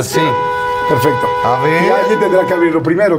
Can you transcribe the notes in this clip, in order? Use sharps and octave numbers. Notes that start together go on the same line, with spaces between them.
G#4 B4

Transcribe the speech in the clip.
ustedes Así. quieran. Perfecto. A ver. Y alguien tendrá que abrirlo primero.